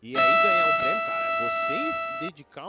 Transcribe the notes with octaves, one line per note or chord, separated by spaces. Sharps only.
E5
E5